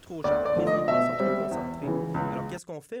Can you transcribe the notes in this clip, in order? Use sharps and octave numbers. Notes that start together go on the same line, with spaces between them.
D2 D5
D5
D3 F3 A3
D#5
B2 E5
G3 C4
E2
C#3 E3
C#2